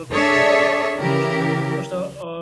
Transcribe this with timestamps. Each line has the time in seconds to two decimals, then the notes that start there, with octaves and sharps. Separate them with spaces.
0.12 D4 G#4 A4 C#5 D5 E5
0.99 C#3 E3 E4 G4 A#4